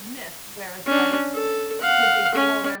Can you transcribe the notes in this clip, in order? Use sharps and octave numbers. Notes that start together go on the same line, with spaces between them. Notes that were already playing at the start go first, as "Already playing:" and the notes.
C#4 D4
A4
F5 F#5
C#4